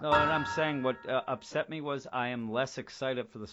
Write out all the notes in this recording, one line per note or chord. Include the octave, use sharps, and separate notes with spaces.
A#5 E6 F6 G#6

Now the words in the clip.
No, and I'm saying what uh, upset me was I am less excited for this